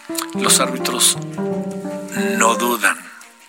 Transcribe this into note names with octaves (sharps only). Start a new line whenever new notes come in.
E4
G3
F3
D4
F4
D#3
G3
F#3
D4
G3
G3
C5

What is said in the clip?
los árbitros no dudan.